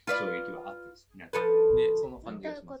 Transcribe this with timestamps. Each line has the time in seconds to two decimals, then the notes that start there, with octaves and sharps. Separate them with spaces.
0.07 F4 B4 D5
1.33 F3 A4 B4